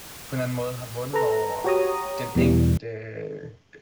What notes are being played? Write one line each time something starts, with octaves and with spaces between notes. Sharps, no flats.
A4 B4 A#5
F#4 G4 C#5 A#5 D#6
E2 B2 E3 G3